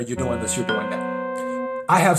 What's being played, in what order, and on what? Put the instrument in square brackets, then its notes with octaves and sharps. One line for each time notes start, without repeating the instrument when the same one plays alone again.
[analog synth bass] F2 [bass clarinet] F#3
[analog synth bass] B3 [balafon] A4 [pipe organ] C5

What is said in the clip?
you're doing this, you're doing that. I have